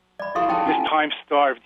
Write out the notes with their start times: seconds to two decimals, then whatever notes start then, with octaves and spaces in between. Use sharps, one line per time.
0.20 D5 B5
0.35 E4 F4 G4 A4 F5 C6
0.49 D#4 C#5 G5 A5
0.66 C#4 F4 G#5